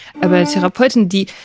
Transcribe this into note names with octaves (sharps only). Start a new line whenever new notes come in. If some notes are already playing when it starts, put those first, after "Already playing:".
D4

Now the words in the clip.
Aber eine Therapeutin, die